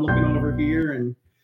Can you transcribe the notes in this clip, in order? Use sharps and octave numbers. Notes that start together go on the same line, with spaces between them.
F#1 B1 D5 C6 G6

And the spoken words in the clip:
looking over here and